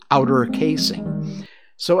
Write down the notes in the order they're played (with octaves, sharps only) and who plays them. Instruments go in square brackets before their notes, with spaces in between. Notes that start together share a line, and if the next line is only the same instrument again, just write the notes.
[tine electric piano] G#3
G3 A#3
G#3 C4
F3 G#3
G#3
D#3 G3